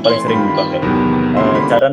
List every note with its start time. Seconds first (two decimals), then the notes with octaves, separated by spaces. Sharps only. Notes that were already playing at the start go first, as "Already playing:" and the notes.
Already playing: E3 A3 C4 E4
0.10 C6
0.28 G2 D#3 G3 C4 F4 B5
0.82 E2 C3 D#3 F#3 B3
1.37 D3 G3 A#3 C#4 E4 C6
1.55 B5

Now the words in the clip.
paling sering dipakai eh, cara